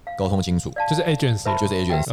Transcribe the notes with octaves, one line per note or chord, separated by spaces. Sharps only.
F5
D5 F5 A5
B4 C5 E5 A5 B5 C6
G4 B4 E5 F#5 G5